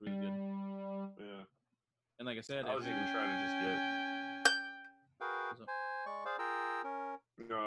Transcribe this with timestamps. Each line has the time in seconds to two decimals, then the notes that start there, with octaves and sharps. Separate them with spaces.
0.07 G3
2.83 C#4 G5 G#5
4.45 G6
5.21 F#4 G#4 A#4 B4 F5 G5
5.68 C5 G#5
6.06 G#3 D5 C#6
6.25 G#4 C5 D5 F5
6.39 F4 G#4 A#4 G5 A#5 E6
6.84 C#4 A#4